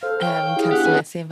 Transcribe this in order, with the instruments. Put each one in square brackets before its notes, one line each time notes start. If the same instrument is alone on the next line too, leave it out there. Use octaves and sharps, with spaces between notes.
[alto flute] A4 [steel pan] C5 [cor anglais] F5
[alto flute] C#5 [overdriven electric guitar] G5
[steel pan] E4 G4 F5 [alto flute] G#4
[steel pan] B3 D4 F5 [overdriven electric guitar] G4 [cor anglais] F#5
[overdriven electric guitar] F#3 G#5 [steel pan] C#4 B4 [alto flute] G#4